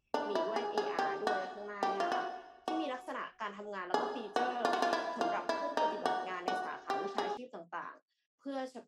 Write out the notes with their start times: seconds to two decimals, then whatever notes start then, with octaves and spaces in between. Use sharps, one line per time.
0.14 D4
0.35 E4
0.56 G#4
0.78 G#4
0.99 G4
1.27 F#4
1.83 G4
2.00 F4
2.12 F#4
2.68 F#4
3.94 G#4
4.36 F#4
4.65 F4
4.73 F#4
4.82 F4
4.93 E4
5.21 F4
5.49 E4
5.77 D#4
6.06 F#4
6.48 F#4
6.90 G4
7.18 G#4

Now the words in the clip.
มีแว่น AR ด้วยข้างหน้าเนี่ยนะคะ ที่มีลักษณะการทำงานแล้วก็ฟีเจอร์สำหรับผู้ปฏิบัติงานในสาขาวิชาชีพต่างๆ เพื่อ